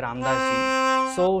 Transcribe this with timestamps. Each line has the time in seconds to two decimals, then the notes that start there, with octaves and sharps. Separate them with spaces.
0.18 C4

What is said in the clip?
Ramdas ji. So